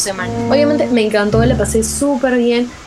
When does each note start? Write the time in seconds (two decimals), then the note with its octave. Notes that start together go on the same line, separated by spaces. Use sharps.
0.20 A1 A2 A#3
1.28 D2 C3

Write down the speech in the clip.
semanas. Obviamente me encantó, la pasé súper bien,